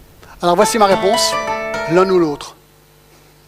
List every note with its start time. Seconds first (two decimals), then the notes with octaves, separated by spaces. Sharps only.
0.62 A4
0.91 A3
1.13 B5
1.32 D5
1.47 A4
1.74 A#4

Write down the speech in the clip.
Alors, voici ma réponse l'un ou l'autre.